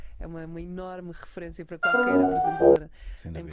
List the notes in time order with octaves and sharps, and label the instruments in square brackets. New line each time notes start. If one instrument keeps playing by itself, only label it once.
[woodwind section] F6
B3
F#2
F#5
G5
C#2